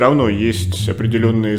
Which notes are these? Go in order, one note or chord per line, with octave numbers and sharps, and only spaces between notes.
F2
F2
F#2
G#2
A#2
G#2